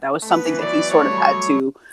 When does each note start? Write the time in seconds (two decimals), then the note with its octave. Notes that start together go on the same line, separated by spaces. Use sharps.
0.22 A3
0.29 B3 B4
0.45 E3
0.61 F#3 D5
0.91 A3 C#5
1.02 F#3
1.06 G3
1.21 F#3